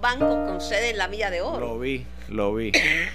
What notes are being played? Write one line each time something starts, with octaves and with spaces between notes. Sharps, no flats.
D4 A#4 D#5 F5